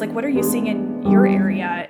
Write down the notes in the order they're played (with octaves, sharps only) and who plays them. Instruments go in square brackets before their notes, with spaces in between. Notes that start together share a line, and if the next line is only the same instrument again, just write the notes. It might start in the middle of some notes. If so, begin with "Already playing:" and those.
Already playing: [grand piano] C3 E3 G#3 B3 D4
C3 E3 G#3 B3 D4
[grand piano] C3 E3 G#3 B3 D4 [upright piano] G3